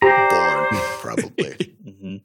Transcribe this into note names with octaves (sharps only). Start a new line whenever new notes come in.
G4 C5 D5 A#5